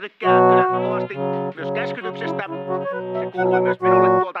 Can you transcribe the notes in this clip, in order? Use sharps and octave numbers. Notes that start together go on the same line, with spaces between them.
B2 F#3 F#4
B2 F#3
C#3 F#3
C#3 F#3
C#3 F#3 F#4
E4
C#3 F#3 E4
F#4
C#5
B2 F#3 B4
E5
B2 F#3 F#5
F#5
B4
A#2 F#3 F#4